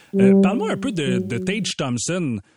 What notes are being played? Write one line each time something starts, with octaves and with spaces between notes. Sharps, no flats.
G3
F#3